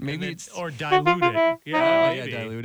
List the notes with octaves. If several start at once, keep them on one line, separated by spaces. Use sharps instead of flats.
F#4
F4
F4
E4
D#4
E4